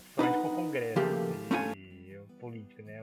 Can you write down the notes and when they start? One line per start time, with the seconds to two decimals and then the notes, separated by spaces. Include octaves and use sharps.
0.19 D#4 B4 D#5 F#5
0.96 C#3 F3 A3 A#3 G4
1.51 A3 C#4 E4 F4 G#5